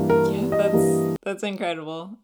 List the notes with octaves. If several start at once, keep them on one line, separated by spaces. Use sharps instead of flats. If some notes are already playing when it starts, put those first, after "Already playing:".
Already playing: G2 E3 G3 A#3
A#4
D#5
G2 E3 G3 A#3